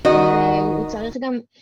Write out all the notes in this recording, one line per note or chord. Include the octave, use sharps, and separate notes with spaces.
D#3 F#4 D#5